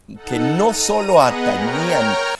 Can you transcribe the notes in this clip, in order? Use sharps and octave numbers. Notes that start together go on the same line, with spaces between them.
D#4 A4 F#5
A#5 D#7
B3 G#4 B4 D#5 F#5
A#4 C#5 G5 A#5 F6